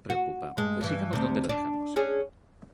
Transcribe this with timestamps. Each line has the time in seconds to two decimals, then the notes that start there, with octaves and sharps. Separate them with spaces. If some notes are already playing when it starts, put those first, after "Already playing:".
0.10 F#4
0.57 G2 G#3
0.81 G2 E3
1.13 D2 C3
1.49 D4
1.96 C#4 D4 G#4